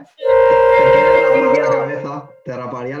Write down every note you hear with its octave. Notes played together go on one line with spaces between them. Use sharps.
A#4 C5 C#5